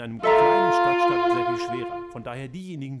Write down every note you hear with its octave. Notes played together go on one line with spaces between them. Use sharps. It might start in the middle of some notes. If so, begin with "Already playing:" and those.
F4 A4 E5 A#5